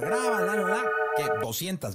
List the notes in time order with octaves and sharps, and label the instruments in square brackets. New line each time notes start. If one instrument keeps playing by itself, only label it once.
[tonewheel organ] A4 D#5 F#5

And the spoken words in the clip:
grabas, la, la, la, que 200